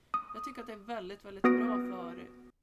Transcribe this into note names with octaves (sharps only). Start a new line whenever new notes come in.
D#6
B3 F#4 B4 D#6 A#6 D7